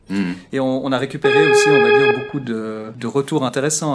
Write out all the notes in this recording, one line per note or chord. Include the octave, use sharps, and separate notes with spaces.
G#4 G#5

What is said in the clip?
Mhm. Et on, on a récupéré aussi, on va dire, beaucoup de, de retours intéressants.